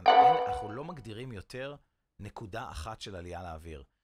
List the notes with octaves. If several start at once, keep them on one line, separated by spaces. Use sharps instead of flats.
B4 F#5 G5